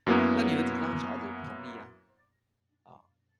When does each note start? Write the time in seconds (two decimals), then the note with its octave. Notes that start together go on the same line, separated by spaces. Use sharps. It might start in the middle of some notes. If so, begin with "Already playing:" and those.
0.07 F#2 F#3 A#3 B3 E4